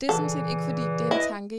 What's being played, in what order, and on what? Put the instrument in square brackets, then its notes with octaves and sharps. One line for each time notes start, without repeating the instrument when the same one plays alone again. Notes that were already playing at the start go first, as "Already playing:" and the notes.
[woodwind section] A#2 C#3 E3 [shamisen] A4
[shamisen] E4 [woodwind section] B4 D#5